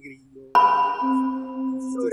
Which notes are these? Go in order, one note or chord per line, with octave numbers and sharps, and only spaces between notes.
B5
C4